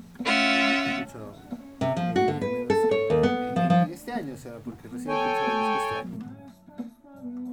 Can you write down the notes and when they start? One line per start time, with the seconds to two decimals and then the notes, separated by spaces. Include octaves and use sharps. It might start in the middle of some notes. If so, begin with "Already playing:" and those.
0.25 C#4 F4 E5 F#5
1.81 C3
1.97 F3
2.16 F#4
2.28 D3
2.41 B4
2.70 A4
2.91 C#5
3.10 D#2
3.23 B3
3.56 F3
3.70 F3
5.08 A4 C#5 G5 G#5